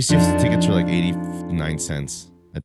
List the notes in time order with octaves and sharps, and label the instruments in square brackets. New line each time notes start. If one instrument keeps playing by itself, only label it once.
[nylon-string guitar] F2 F3 D4 D#4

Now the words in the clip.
see if tickets are like eighty nine cents at